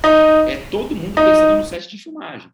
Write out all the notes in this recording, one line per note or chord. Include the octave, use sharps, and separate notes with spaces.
D#4
D#4